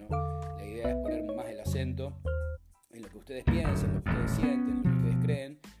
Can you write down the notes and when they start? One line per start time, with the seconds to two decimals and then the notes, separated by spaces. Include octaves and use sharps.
0.09 E2 D3 A4 F5 D6
0.84 B1 B3 B4 E5
1.05 D#4 D#5
1.29 C#5
1.66 F2 C#3 F#3
2.25 D#2 C5 F6
3.47 C#2 G2 A#3
3.64 D1 G1 F#2
4.06 D#1 A1 F2
4.43 B3 C#4
4.84 D2 B2 F3